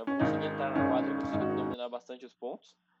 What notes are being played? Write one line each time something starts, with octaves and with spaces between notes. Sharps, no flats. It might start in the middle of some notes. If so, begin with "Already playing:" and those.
C#4
G#1 G#2 D#3 D#4
G#1 G#2 D#3 C#4
G#1 G#2 D#3 D#4
F#4
D#4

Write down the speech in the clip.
Eu vou conseguir entrar na quadra e conseguir dominar bastante os pontos